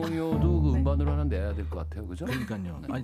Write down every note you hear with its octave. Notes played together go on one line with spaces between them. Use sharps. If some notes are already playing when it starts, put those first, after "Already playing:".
D#2 D3 A3